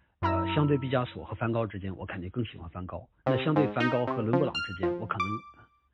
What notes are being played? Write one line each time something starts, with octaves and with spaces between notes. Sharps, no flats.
F#2 E4 A#5 E6
C3
G#2
D#4
C3
F3
F6
F3
D6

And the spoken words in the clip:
呃，相对毕加索和梵高之间，我肯定更喜欢梵高。那相对梵高和伦勃朗之间，我可能